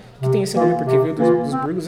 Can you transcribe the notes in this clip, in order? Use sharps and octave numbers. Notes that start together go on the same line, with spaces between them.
C3
E3 A#3 F4
C3
E3 A#3 F4
C4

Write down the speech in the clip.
que tem esse nome porque veio dos, dos burgos.